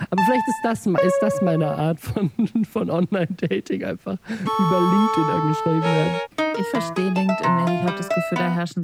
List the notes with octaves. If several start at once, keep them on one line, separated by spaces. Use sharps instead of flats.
A5
C#5
A4 C#6
A#4 C#5 G#5
D#4
A#4
E3
G#4
A5
E5
C3
F4
G3
E5
B3